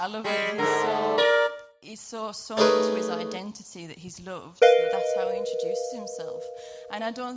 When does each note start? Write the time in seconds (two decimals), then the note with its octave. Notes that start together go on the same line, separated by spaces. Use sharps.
0.24 G3 G#3
0.58 G#2 D3 A#4
0.86 A3
1.18 A#4 D5
2.57 A3 C#4 D#4 G#4 A#4 B4
4.62 A#4 B4 D#5 F5